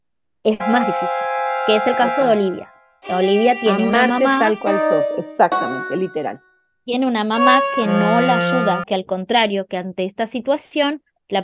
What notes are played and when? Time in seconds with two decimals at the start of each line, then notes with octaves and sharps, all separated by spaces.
0.60 C5 E5 F5 G5 G#5
3.04 G4
4.67 D#4 D5
5.52 F#4
7.34 C#5
7.83 F3